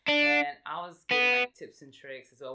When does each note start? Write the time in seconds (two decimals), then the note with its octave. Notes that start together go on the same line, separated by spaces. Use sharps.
0.08 D4
1.11 B3